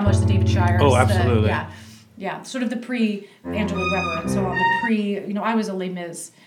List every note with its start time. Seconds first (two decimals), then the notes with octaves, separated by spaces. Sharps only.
0.06 F#2 A2 A3
3.45 F2
3.76 D#6
4.22 C2
4.55 A#5